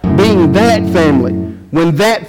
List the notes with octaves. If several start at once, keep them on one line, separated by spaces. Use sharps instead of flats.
F#2 A2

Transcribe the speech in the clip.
being that family when that